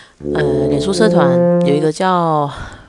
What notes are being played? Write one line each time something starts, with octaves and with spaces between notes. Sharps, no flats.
D2
F3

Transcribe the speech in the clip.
呃脸书社团有一个叫